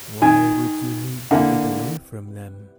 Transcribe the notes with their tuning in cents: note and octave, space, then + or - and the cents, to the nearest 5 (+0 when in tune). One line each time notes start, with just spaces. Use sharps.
D#3 +0 G#5 +0
D3 +0 A#3 +0 E4 -15